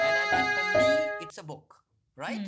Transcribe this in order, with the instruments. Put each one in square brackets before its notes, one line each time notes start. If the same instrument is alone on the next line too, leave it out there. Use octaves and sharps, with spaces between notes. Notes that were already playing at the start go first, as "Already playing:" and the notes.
Already playing: [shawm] G#4 [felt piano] E5
[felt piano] F#5
D#5